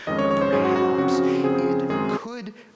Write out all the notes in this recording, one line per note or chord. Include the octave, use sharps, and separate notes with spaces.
F2 D#3 G#3 C#4 D#5
C#5
C#5
C5
G#2 F#3 C#4 G#4
F#4
F#4
F#2 C#3 F3 C4 F#4
C#3 F3 C4 G#4
F#2 D#3 G#3 C4 G#4